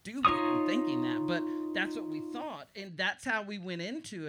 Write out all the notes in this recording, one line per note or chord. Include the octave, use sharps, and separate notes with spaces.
D#4 F4 C#5 C#6 D#6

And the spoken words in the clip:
stupid in thinking that, but that's what we thought, and that's how we went into